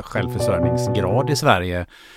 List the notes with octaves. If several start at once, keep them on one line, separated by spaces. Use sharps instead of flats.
B2
B2 D5
B2
B2
B2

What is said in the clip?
självförsörjningsgrad i Sverige